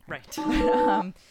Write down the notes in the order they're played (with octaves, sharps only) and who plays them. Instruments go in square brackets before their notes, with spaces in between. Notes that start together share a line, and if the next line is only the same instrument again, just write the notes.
[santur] D4 [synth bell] D#4
[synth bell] B4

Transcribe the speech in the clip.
Right, right. but, um